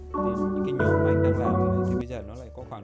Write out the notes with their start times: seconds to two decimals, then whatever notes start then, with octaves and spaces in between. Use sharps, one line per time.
0.14 G3 D4 F#4
0.79 F#2 D3 A3 E4 B4
1.45 G2 F#3 B3 F#4